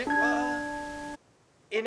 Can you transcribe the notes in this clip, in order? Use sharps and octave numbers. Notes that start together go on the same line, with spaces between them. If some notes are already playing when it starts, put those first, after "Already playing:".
D4 G#6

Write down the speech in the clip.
it were, in